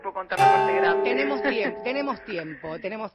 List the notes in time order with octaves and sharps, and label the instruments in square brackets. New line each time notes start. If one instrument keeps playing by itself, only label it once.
[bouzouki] G#3 A3 G4 A5